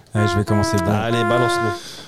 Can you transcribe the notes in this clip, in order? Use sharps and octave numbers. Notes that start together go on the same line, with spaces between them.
F4
E4
F4